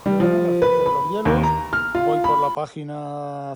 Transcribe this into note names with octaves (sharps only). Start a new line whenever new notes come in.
G3
F3
B4
B5
D#2
A#5
F6
F4
B5